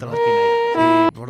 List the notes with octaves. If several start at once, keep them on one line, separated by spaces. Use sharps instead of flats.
A#4
E4